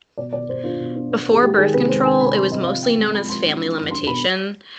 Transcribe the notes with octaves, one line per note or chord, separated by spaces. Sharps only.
B2 D5
B2 D5
B2 C5
D4 F4
B2
D4
B3
B3 G#4
G#3 G4
G4
D#3 G#4
C3 B4
G#3 C5
G5
D4 G#5
C3 B5
D#3 C6
C3 D#5
D#5
F3 F5
F3 G5
G#3
F3 B5
F3 C6
D4
F3
F3
D4 C6
B2 B5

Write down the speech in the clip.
Before birth control, it was mostly known as family limitation.